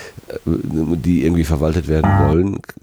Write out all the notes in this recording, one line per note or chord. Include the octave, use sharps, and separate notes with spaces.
G2